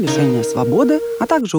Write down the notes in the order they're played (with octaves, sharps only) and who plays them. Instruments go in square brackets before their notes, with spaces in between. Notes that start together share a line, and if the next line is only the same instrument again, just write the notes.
[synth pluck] C#3 D#4 [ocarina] A#4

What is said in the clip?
лишения свободы, а также